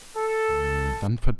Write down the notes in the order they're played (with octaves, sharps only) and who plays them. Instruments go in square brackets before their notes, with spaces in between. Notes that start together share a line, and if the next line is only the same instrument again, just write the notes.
[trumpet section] A4